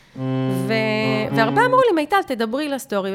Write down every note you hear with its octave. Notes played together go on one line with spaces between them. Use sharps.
C3
C3
C#3